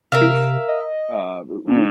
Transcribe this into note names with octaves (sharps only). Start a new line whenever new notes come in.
C3 A#4 E5 F5
D#5